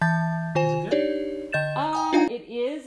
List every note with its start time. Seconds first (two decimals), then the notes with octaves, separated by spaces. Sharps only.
0.01 E3 E5 A5 G6 A6
0.55 D#3 F4 C5 G#5 E7
0.91 D4 D#4 G4 C#5 D5
1.52 D3 D#5 G6 A6 E7
1.93 G5 G#5 D#6
2.13 D4 D#4 F4 F5 A#5